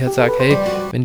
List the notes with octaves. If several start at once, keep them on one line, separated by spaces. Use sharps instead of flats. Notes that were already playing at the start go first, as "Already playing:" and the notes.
G4
A4
B4
C5
G3 D5
F#4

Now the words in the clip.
halt sage, hey, wenn